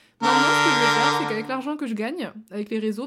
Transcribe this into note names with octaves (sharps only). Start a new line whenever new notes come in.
D3 A#4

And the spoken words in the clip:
Maintenant, ce que je vais faire, c'est qu'avec l'argent que je gagne, avec les réseaux,